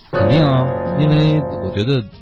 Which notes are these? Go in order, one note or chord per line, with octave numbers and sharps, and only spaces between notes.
F#1 F3 C#5 D5 D#6 F#6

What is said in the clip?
肯定啊，嗯因为我觉得